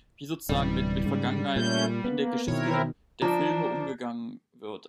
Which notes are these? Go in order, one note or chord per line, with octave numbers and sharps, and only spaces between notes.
D1 C3 E3 G3
G#2 C#3
A#2 A3 C#4 G6
A#3 B3
B2 D#3 C4 E4 A#4 C#5
F3 D4 A#5